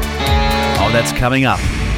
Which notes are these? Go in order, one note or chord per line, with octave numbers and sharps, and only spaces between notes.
C#4 G#4
D2 D4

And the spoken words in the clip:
All that's coming up.